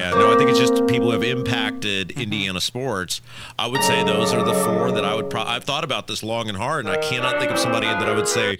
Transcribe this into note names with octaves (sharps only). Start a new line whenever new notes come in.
A#3 C4
C#3 F#3 A4 D#5 A#5 D6
D#3
F#3 D4
D2 A2 E3 C4 C5
D4 F4 G#4 B4
G#3 A#3 F4 G#4
C4 G4 B4